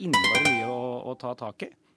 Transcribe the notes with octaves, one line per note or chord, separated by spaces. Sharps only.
B5
C6
G5
G5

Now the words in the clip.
innmari mye å, å ta tak i.